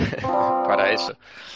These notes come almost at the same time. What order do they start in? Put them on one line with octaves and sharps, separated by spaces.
C4 F3 G3